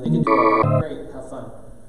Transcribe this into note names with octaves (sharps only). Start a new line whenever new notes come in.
D#3 E3 A#3
E4 A4 C#5 B5 C#6 D6
A2 D3 C5 D#5 E5